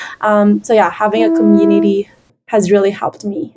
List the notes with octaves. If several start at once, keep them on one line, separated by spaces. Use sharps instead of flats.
E4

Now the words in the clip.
Um, so yeah having a community has really helped me.